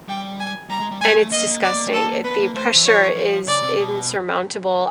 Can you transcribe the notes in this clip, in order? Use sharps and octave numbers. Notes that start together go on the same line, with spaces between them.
G3 G5
G#5
G3 A#5
G#3
G3
G#3 G#5
A3
A#3 D#5
A#3
B3 D5
A#3
A3
A4
A#3
B3 B4
A#3
A3 C5
E3
F3 C#5
F3
C#3 D5
C3
B2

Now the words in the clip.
And it's disgusting. It, the pressure is insurmountable.